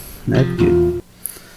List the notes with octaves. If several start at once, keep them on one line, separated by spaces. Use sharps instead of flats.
C3 E3 F3
E2 A#2 F4